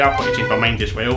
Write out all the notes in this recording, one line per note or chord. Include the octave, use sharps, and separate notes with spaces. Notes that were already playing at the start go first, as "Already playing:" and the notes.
G5
C6
B4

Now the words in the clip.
I probably changed my mind as well.